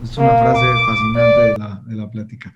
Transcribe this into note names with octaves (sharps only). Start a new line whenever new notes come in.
A#3
D6
D5